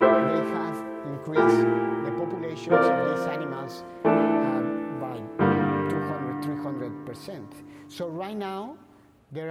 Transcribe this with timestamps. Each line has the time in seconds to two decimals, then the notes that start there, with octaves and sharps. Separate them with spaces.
0.01 A3 E4 G4 C5 E5
1.35 A#2 A3 E4 G4 A#4
2.70 F3 C4 F4 A#4 D5
4.04 E3 A3 D4 A4
5.39 G2 D3 G3 A#3